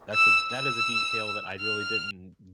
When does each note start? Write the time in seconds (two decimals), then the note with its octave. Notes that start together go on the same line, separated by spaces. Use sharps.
0.15 E6
0.52 E6
1.61 F6